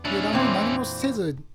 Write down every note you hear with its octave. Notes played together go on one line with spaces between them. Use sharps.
C#4 D4 E4
A#2 E3 C4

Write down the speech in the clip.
でラムネ何もせず